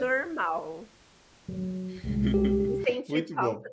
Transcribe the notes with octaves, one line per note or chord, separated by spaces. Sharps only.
F#3
C2 G3 G#3
G4